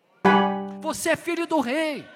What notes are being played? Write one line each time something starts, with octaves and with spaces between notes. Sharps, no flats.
G3 G4 F#5 G#5 B5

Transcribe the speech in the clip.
Você é filho do rei.